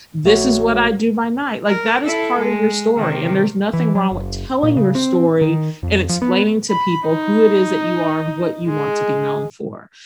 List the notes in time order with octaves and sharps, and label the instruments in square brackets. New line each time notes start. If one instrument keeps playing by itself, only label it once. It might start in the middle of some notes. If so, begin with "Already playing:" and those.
[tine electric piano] A#1 A3 F#4 C#5
[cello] A#4
E4 A4
G#3
C3 D#3
[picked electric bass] E3
F#3
F#1
A#2
C#3
C4
D#3
F2
F3
B3
[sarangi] B5
D#4
G#3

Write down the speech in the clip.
This is what I do by night. Like that is part of your story and there's nothing wrong with telling your story and explaining to people who it is that you are and what you want to be known for.